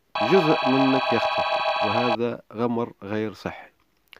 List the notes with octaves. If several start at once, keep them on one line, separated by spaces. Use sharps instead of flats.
D#5 E5 G5 G#5 B5 C#6